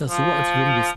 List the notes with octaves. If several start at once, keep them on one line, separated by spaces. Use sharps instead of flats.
F3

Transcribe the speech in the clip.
das so, als würden wir es